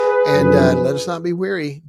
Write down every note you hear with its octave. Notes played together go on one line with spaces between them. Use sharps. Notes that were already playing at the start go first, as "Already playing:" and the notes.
Already playing: G#4 B4
F#2 D3 F3